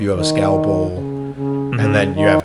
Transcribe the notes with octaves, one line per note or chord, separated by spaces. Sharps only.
D#3
C#3
C#3
C#3
D#3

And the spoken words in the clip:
you have a scalpel, and then you have